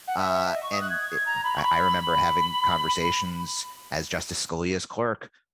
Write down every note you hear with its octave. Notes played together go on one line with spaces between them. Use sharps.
F#5
E5
D#5
C#6
D#6
F#6
G#6
A#5
B5
C#6
B5
B5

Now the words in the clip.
Uh, and it, I, I, remember having conversations as Justice Scalia's clerk